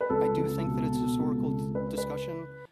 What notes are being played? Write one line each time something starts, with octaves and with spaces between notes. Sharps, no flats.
B4
C#2 A4
C#2
B2
B2
C#2
C#2
C#3 B4
B4